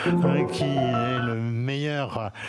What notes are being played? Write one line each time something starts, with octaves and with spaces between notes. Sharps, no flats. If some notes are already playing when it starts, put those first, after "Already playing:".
F3
C5
F#4
E5
F5
E6
F#6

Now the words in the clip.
hein, qui est le meilleur